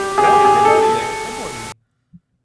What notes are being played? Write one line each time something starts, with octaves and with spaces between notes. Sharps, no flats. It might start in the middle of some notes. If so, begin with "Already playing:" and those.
Already playing: G4
G#4
G4
G#4
A4